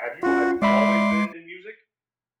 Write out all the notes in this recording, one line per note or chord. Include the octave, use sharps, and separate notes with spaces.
C#4 F4 F#4
G#3 D5 E5 B5 C6 D6